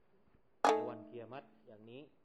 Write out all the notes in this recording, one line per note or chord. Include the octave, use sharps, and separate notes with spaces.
A3 D#4 G#4